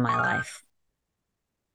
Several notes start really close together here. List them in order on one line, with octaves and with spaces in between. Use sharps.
C#6 D#6 F6 G6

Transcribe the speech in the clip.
my life,